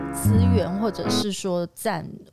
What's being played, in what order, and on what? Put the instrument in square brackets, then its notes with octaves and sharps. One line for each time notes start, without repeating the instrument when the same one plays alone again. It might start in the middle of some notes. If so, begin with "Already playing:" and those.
Already playing: [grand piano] C#2 C#3 E3
[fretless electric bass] G#2
F#2
[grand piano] A2 G#3 B3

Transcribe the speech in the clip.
资源，或者是说赞，